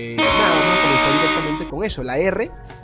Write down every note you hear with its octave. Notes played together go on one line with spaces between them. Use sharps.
D#4 C#5